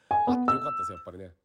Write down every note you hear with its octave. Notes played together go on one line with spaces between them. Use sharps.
G#5
B3
E6